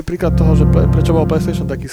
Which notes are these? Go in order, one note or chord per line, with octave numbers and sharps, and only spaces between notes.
G1 C2 G2 F3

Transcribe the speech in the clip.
príklad toho, že pre, prečo bol PlayStation taký